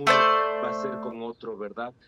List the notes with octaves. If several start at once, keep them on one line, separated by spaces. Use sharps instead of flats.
A3 C5 D5